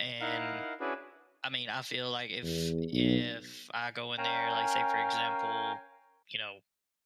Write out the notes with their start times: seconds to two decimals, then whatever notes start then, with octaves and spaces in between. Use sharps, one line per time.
0.20 D#4 E4 A#4 F5 F#5
0.80 C#4 D4 E4 F#4 G#4 B4
2.43 E2
2.92 B1
4.18 C#4 A#4 F5 G5 G#5 A#5